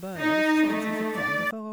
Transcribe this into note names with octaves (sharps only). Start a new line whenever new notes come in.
D#4
A3
D5